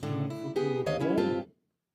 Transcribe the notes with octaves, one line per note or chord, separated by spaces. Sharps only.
A2 D3
E4
B3 G4 G#4
D2 D#3 C#5 D#5 F5
E3 C#4 E4
G2 C4 F4 G4 A5